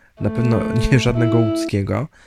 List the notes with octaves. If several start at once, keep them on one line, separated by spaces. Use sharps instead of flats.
A3
E4